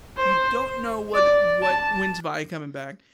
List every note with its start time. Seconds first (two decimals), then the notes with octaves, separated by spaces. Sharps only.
0.17 C5
1.15 D5
1.63 A5